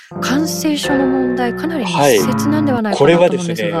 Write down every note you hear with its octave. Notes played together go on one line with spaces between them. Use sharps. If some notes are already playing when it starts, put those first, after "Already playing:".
G2 F3
B1 F#3 C5 A6
A2 C#3